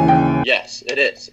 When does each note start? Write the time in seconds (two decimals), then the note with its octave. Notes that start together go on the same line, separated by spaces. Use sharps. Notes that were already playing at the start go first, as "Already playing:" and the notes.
Already playing: D#2 C#3 E3 G#5
0.08 G5